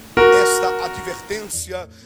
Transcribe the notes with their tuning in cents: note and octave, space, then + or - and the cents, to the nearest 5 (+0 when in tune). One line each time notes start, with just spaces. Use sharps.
F#4 +0 A#4 +0